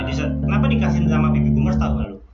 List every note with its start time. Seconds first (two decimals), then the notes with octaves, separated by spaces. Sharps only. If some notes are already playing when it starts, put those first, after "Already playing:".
Already playing: D2 C4
0.11 D2
0.43 D2
0.74 D2
1.05 D2
1.36 D2
1.67 C2